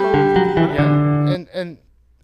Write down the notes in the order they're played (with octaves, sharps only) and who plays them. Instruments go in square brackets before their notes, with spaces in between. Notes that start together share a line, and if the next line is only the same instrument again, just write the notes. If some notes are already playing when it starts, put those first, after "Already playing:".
Already playing: [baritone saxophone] G3
[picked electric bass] D3
F#3
E3
D3